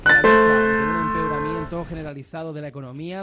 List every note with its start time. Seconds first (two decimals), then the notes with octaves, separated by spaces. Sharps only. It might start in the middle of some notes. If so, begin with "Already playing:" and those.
0.06 F#6 A6
0.24 A3 C5